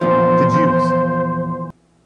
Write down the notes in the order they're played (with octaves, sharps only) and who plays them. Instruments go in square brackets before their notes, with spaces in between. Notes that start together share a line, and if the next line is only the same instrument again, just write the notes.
[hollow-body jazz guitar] E2 A#2 F3 [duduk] C5